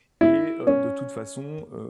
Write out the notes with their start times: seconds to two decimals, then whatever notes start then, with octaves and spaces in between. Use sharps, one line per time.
0.21 E4
0.67 C#4